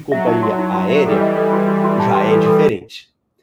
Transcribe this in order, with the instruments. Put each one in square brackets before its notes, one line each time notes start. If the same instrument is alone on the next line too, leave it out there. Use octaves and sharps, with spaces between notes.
[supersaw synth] F#3 [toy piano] E5
[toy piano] D#4
F#4
D#4
F#4
E5
[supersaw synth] E3 G3 [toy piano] A4
[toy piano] D#5
A4
F#4
F#4
F#4
A5
C6
A4
A4